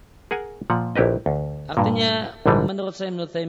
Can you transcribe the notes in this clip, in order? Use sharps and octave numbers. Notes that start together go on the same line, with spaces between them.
G#4 A#4 F#5 G#5
A#2 F3 F#5
A#1 E4 G4 B4 D#5
D2
G2 A#2
A#1 G#2 D3 E3 G3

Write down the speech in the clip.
Artinya menurut saya Ibnu